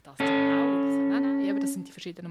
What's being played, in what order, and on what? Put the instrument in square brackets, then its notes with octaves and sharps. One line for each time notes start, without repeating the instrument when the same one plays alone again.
[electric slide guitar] C#4 A4